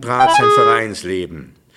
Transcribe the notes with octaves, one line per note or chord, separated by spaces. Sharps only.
G5
E4
G#5
G#4